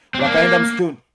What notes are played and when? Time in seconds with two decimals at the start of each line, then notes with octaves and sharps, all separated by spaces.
0.15 C4
0.21 D4
0.27 A#3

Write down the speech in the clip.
Wakaenda msituni